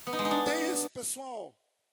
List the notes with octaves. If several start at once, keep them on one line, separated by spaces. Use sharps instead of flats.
B3
D#4
G#3
D#4
D4